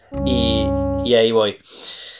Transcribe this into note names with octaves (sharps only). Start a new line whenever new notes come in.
C#2 G2 C#4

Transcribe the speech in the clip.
y, y ahí voy.